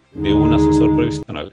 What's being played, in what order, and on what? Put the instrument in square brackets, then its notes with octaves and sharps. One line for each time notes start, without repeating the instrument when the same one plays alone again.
[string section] D#2 D3 G#3 [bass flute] D#4